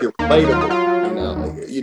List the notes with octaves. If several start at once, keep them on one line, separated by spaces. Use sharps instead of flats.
D#2 A#3
F#3
D#4
F#3 F4
D#4
F#3 F4
F#3
F#3
D#2
D#2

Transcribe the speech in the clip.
sure. it relatable. And uh, you